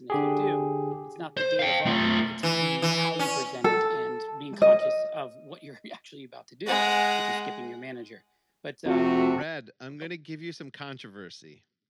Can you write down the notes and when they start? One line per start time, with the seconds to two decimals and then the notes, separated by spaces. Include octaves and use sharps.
0.10 D3 G4 G#4
1.37 C5
1.59 F5 G5
1.86 A3 F4
2.43 E3
2.82 E3
3.19 C#4
3.64 A4
4.62 D#5
6.66 G#3 F#5
8.86 F2 C3 A3 F#4